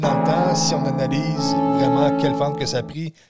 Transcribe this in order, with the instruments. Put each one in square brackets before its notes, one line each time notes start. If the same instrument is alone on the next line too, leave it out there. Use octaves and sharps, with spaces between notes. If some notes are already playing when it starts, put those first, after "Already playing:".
[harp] D2 E3 [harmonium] C4 C#4 G#4
[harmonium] C3
C#4 A4